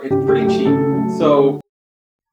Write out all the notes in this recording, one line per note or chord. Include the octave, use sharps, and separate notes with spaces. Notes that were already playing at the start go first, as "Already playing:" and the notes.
C#3 G4
G4
F#3 A3
G4
C#3 A4
F#3 A3
D3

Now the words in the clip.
It's pretty cheap. So,